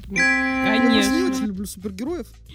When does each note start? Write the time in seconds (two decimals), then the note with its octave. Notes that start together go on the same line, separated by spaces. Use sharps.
0.16 C4 G#6 B6 D7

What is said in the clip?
Великолепный. Я просто не Конечно. очень люблю супергероев.